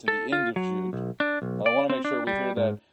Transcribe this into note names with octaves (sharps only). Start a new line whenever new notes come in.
A4
F4
F#3
B1
D4
B1
D5
C4
D4
G3
G#2